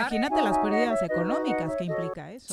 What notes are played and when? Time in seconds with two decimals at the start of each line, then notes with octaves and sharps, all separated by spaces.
0.10 D#5 F#5
0.26 F#5
0.30 D#4 F#4 C#5 E5 G#5
0.49 E5 G#5
0.69 D#5 F#5
0.89 C#5 E5
1.08 D#4 F#4 B4 D#5
1.28 D#5
1.48 D#5 F#5
1.67 C#5 E5
1.87 F#4 A4 C#5 D#5